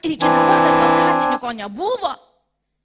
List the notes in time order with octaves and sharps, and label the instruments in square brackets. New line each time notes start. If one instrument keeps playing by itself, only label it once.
[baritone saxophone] E3 [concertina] C4 D4 G#5